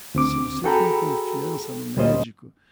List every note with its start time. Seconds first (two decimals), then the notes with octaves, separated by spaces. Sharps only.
0.15 D2 C4 D6
0.64 F#4 G#4 A4 G5 A#5 B5
1.96 D2 A#2 G3 C#4 C5 D#5